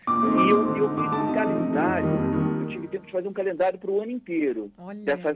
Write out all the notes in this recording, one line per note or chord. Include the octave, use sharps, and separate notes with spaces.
A#2 D6
A3 C4 D#4
C6
A#2 D6
A3 C4 D#4
D3
A3 D#4
D3 D6
A3 D#4 A5
C3 D#5
F3 A3 D#4
C3
F3 A3 D#4
F2 D#5
D#3 G3 A#3
F2
D#3 G3 A#3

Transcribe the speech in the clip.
E eu, eu fiz um calendário, eu tive tempo de fazer um calendário para o ano inteiro, Olha dessa aí.